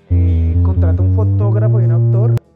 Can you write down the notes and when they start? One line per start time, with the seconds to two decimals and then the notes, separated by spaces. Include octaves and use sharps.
0.10 F2
0.32 E2
0.54 F2
0.76 F2
0.98 F#2
1.20 G2
1.42 A2
1.64 A#2